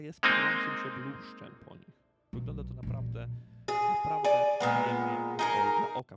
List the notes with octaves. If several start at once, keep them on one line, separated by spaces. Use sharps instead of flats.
G#3 A#3 C4 D#4
B1
A#1 B2
G#4
D5 G#5
A#2 G#3 B3
D#4 G#4 A#4